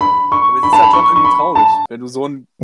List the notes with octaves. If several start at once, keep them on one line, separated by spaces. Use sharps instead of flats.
B5
C#6
B5
A5
B5
C#6
C#6
B5
A5